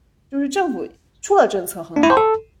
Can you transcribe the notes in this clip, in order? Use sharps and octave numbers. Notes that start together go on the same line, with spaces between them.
D4
E4
C5
A4